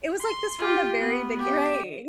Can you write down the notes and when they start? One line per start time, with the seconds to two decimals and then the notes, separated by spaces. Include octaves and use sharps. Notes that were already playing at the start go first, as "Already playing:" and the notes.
0.19 C6
0.58 F4 G4
0.99 B3
1.38 G4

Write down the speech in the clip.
It was like this from the very beginning.